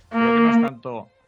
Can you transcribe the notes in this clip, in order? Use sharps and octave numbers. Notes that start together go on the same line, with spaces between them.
A#3